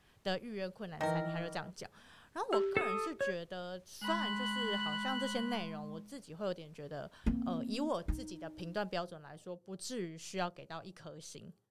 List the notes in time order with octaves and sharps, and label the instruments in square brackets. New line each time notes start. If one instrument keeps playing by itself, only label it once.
[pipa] D#3 A#4 [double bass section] E3
[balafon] G4
[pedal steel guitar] A4 D#6
C#5
[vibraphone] G#3 C6 [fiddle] B5 F#6
[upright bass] A#3 C4
D#4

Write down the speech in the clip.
的预约困难餐厅，他就这样讲。然后我个人是觉得，虽然就是好像这些内容，我自己会有点觉得，呃，以我自己的评断标准来说，不至于需要给到一颗星。